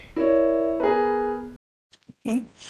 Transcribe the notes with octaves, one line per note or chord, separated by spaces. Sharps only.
E4 A#4 C#5 D5 E5
B3 G#4 A#4 B4